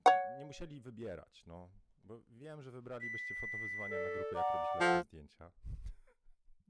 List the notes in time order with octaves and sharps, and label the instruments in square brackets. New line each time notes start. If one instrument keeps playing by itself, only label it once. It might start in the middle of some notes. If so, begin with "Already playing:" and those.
[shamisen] C#5 F#5
[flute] B6
[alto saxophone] A4 [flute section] D5
[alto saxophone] D5 [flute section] F#5 [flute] A#5
[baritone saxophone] F3 [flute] A4